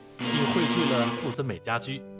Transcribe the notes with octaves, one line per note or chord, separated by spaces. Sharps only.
B2 A#3